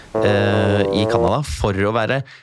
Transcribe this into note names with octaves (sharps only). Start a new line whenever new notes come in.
A2
B2
A#2
A2
G#2
G2
A2
A#2